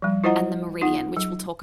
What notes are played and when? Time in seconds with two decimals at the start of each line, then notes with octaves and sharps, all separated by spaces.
0.02 F3 G3
0.24 E4 F4 C5 D#5 F#5 A#5
0.81 D#4 F4 F#5
1.17 F#3